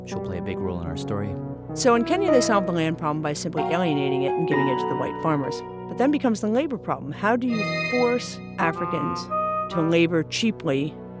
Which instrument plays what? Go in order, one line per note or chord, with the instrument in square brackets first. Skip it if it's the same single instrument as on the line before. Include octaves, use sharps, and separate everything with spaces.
[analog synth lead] G3
C#3
D#3
E4
[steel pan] D#5
[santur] F#3 C#6 [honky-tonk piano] F5 G5 A#5
[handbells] G#5
[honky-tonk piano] D3 B3 [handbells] A#5 B5 A#6
[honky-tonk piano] A#4
[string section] E3 D#5 D#6 C7
[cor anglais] G4
F3
D#5
G3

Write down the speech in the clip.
She'll play a big role in our story. So in Kenya, they solved the land problem by simply alienating it and giving it to the white farmers. But then becomes the labor problem. How do you force Africans to labor cheaply